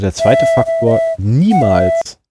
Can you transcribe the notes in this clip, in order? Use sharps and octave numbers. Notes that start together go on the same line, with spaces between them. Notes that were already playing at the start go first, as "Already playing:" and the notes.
E5
E5
D#5
E5
F#5
E5